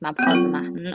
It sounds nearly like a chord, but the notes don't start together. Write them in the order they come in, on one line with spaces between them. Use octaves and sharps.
B3 C4 F#3 A4 F4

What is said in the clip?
mal Pause machen.